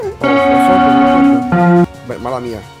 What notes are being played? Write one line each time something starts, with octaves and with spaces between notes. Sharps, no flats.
B3 C#4
F3